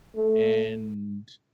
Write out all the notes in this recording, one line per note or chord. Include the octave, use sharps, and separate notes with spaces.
A3